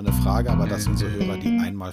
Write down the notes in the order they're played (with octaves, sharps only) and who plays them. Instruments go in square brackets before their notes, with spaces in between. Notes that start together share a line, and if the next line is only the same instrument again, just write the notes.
[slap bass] B1
E1
G#2
A#1
G#2
F#3
A#3